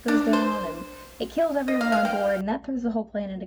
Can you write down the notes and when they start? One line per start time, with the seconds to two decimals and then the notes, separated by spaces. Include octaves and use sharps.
0.08 D4
0.33 C5
1.68 D#5
1.81 F5
1.92 F5
2.05 G5